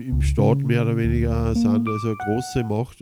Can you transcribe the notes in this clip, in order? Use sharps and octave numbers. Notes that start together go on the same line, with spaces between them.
C#2
C#3
D2
A#3
D6
F#5